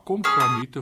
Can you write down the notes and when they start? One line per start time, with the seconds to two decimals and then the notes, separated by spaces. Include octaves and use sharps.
0.24 C#4 G#4 F6
0.40 D#6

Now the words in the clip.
kom graniete